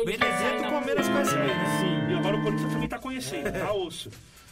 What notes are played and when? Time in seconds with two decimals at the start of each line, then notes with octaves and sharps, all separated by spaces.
0.21 B3 C#5 D5 F#5 D6
0.98 G#3 C4 E4 F4
1.27 C#3 E3 C#5 E6
1.48 D#3 A3 D4 C5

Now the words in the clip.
Ele Benedetto, na Palmeiras porrada. conhece bem, né? Sim. E agora o Corinthians também tá conhecendo, tá osso.